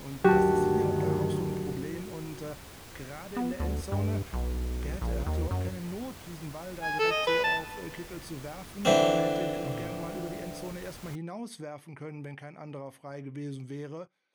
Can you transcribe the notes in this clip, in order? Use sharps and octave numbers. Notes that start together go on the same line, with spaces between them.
D2 G2 D#3 F#3 F#4 G4 A5
B3
D2
G2
B1
A#1
D#2
F#2
G#5
A4
D#5
B4
A5
D3 E3 C4